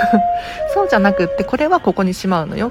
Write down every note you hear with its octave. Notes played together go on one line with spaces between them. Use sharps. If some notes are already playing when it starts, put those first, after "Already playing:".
Already playing: F5
D#5
C#5